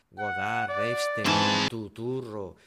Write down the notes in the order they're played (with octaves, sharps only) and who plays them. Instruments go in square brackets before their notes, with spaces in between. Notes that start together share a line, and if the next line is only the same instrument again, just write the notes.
[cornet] F#5
D5
[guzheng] G#2 E3 [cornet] B3 [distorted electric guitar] C4 A5